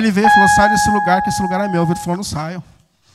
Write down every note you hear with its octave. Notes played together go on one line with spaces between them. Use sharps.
G#5 G#6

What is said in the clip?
ele veio e falou: sai desse lugar, que esse lugar é meu. O Vitor falou: não saio.